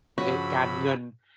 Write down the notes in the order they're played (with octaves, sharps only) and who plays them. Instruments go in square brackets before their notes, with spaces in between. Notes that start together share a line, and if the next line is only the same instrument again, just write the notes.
[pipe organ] G2 E6 [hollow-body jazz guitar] C#3 F3 C#4 [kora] F#4 [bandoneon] B5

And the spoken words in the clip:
เหตุการเงิน